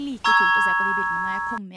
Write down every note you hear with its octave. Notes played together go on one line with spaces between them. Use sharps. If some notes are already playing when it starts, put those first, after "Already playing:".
A#5 C#6 E6 G#6